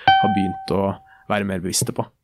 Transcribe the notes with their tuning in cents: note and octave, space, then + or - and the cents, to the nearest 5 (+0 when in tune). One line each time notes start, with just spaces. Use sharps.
G5 -30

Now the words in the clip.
har begynt å være mer bevisste på.